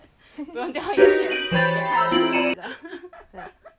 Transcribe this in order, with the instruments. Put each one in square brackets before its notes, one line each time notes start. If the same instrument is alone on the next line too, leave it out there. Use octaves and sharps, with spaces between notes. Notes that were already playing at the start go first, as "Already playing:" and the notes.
[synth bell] D#4 F#4 G4 A#4 B4 C#5
G6 D7 D#7 F#7
E3 C5 C#5 G5 B5 A6
A#5 B5 E6 G6
C4 E4 F4 D7 F#7
E4 D5 A#5 C#7 D#7 E7